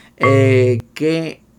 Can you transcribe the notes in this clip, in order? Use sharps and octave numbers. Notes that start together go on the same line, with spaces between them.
A2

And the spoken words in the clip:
eh, que